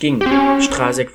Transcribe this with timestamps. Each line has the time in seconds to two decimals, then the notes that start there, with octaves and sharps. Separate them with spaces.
0.21 G4
0.26 C4
0.31 C#4